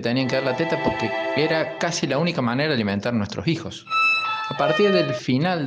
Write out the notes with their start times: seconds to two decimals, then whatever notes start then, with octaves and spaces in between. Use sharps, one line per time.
0.17 E4 G4 C5 E5 A5
3.90 E6
4.30 A5
4.61 D#5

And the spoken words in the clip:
tenían que dar la teta porque era casi la única manera de alimentar a nuestros hijos. A partir del final